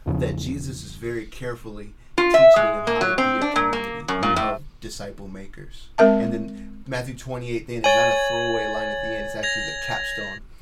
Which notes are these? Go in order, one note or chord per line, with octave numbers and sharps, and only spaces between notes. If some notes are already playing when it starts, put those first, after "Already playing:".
A#1 E2 C#3 F3
F4
E5
G#3
A#3
F#3
C4
D4
A#2
A#3
F#2
A#2
A2
G#3 C4 A#4 E5 A5
C#5 G#5 G#6 A6 F#7
G#6 A#6 F7